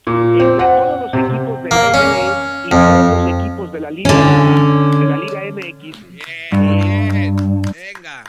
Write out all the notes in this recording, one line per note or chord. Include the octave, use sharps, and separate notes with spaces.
A#2
C4
F#5
C3
A#3
C#4
F2
D3 C#4
G2